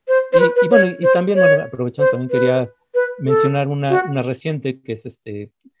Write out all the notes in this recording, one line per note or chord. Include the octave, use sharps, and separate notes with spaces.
C5
C5
B4
B4
C#5
C5
C#5
C5
B4
B4
A4
F#4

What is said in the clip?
y, y bueno, y, también, bueno, aprovechando, también quería mencionar una, una reciente, que es este,